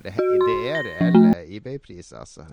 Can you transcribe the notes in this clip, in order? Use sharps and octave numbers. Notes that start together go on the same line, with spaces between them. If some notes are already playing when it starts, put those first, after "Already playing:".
F#4
C6
A#6
F3
A3